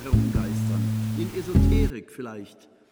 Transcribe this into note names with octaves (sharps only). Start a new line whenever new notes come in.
A2
A2
E1 C#4